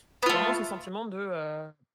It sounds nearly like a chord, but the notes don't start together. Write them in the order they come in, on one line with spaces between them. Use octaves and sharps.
B3 F4 A3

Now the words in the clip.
vraiment ce sentiment de euh,